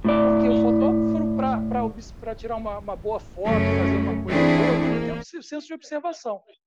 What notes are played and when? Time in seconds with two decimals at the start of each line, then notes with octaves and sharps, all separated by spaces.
0.05 A2 E4 D5
3.44 F#2 C#3 A3 C#4
4.27 E3 A3 C4 D4 E4 G#4
4.88 A#3